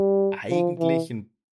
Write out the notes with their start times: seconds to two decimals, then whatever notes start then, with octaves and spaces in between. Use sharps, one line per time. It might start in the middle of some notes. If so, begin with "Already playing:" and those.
Already playing: G3
0.50 F3
0.79 E3